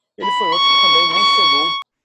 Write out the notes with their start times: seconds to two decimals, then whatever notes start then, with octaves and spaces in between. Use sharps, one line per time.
0.22 B5
0.52 C#6
1.13 C#6